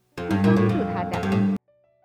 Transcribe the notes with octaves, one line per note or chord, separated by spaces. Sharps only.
F2
G2
A#2
A2
F2
F2
G2
A2